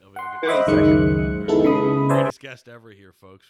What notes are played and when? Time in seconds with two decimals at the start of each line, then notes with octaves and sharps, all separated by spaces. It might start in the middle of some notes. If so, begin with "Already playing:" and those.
0.16 F#5 C6
0.46 C5 D#5 E5 B5 D6 F#6
0.67 C#2 F#2 D#3 G#3 F#6 C#7
1.48 G#3 B3 D#4 E4 A4
1.64 C#3 B5 D#6
2.09 B4 C5 D5 E5 G#5 A5